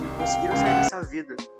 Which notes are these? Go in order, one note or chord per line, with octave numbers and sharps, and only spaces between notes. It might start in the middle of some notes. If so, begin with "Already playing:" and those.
Already playing: C2 C3 D#3
F5 G5
C#2 C3 E3 F5 G5
E5 F#5